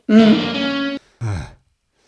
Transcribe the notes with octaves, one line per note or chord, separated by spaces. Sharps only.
F2 D3 G3 A#3
C#4